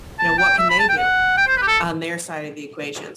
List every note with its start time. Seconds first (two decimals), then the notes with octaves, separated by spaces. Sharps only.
0.19 A5
0.38 G5
0.58 E5
0.69 B5
0.79 A5
0.89 G5
0.97 F#5
1.37 G5
1.47 C5
1.57 B4
1.62 G4
1.67 A4